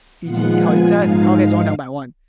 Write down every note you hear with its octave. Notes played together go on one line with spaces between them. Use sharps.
A#2 F3 G#3 B3 F4 F#5
G#5
G#2 F3 G#3 D#4 F5